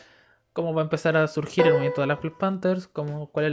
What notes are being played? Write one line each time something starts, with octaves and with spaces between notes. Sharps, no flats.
B4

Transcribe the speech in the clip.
Cómo va a empezar a surgir el movimiento de las Black Panthers, cómo, cuál es